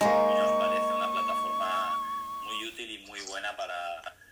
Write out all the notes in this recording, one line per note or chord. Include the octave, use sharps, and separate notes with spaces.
G#3 A#3 D#4 C5 C#6